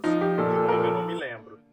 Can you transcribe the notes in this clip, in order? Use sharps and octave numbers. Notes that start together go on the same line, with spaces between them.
F3 D#4
G4
A#2 A4
A4
A#4
F3 A4